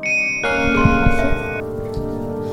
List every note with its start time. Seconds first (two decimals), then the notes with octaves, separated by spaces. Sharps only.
0.03 C#7 D#7
0.44 A#3 C#4 F5 F#6
0.75 G#4 C6
1.19 E5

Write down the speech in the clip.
Merci.